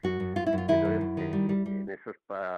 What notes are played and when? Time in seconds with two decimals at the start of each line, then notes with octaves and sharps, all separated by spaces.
0.03 F#2 F#4
0.20 F#2
0.36 F#2 F4
0.46 E4
0.53 F#2 F4
0.68 D#3 E4
0.85 F#2
1.01 F#2
1.17 D#3
1.33 G3
1.49 G3
1.66 G3